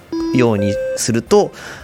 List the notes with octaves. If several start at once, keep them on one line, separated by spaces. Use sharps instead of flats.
E4
C5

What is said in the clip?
ようにすると